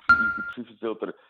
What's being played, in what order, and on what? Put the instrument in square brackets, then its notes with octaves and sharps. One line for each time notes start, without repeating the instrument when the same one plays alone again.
[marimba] F6